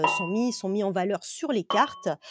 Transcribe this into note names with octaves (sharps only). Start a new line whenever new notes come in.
B5
C#6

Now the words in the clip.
sont mis sont mis en valeur sur les cartes.